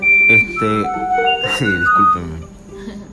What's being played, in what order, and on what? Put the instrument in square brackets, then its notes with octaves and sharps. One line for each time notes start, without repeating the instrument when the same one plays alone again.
[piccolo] D7
E6
F#5
F#5
F7
F#6
D#6